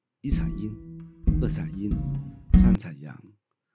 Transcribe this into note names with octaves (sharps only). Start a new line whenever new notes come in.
E3
D#3
C#3
F#3